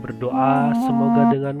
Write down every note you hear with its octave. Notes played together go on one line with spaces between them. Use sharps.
C4
A#3
C4
A#3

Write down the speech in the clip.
berdoa semoga dengan